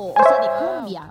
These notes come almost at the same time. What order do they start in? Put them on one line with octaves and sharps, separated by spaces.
G#5 C5 C#5 E5